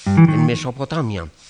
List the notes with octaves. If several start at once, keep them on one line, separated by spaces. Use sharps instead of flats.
G2
E3
D#3